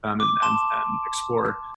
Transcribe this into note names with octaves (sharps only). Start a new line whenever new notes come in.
D6
A5 C6 E7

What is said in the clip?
them and, and, and explore